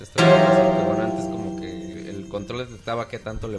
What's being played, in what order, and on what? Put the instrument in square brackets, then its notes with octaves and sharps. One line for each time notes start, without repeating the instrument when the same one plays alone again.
[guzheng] E3 F#3 D#4 F4 G4